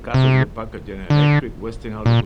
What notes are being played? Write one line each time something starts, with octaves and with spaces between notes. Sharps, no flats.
C3
D3
A#2